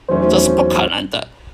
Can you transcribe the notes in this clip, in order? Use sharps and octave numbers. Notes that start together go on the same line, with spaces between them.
E2 D#3 F#3 A3 C#4 C5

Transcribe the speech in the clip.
这是不可能的。